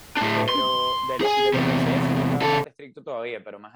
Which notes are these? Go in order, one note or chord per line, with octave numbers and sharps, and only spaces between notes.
A2 D4
C6
G#4 G#5
E2 C3
C#3 A4